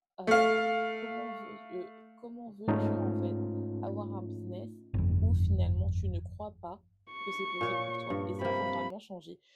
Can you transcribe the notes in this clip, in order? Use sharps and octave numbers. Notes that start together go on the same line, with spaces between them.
A3 F5
G#2 A3 C#4 D#4 F4
G1 F2
C#6
A#2 C#5
G2
C3 A#3 B5